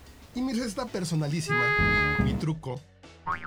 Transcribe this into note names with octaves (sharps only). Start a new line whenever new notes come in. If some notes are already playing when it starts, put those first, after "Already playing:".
G#4
F#1 E2 G#2
D2
C#2 A#2 G3